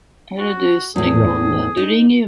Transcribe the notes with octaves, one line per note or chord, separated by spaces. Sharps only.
F#4
E2 A2 G#4
D#4